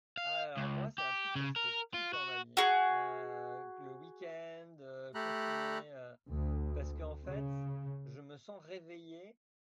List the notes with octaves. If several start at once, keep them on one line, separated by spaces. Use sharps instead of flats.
F5
C#2
G4
C#3
A#4
F4
F#4
F#4 G#4
A3 G4 A4 A#5 B5 F#6
D2
C#3